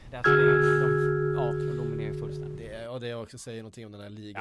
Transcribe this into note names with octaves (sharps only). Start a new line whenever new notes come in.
D3 F#4 G#4 E6 F6 G#6